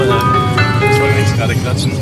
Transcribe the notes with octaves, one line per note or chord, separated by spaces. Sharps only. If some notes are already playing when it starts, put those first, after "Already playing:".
Already playing: G4
B3
F#4
D4 E6 F#6
G#4
C#4